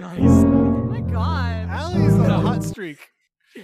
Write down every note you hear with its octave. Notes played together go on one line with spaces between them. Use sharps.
F1 C3 A#3 C#4
A#2
F2
A1 D#3 E3 G3